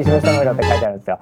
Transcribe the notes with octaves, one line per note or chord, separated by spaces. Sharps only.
G1 F#2 D#3 A5
G#2 D#4 D5 E6 F6 C#7
C3
F2 G#4 G#5 A5 B5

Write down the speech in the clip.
石橋智弘って書いてあるんですよ。